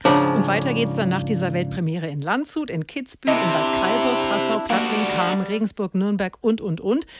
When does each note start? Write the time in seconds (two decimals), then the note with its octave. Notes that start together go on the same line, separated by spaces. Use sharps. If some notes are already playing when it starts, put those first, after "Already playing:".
0.05 G#2 C#3 F3 D4
3.28 C3 D4 E4 D#5
4.70 G3 A#3 D4 F#4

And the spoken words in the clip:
Und weiter geht's dann nach dieser Weltpremiere in Landshut, in Kitzbühel, in Waldkraiburg, Passau, Plattling, Kam, Regensburg, Nürnberg und, und, und.